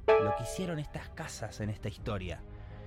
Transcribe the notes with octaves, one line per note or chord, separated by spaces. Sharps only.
A4 D5 E5 G#5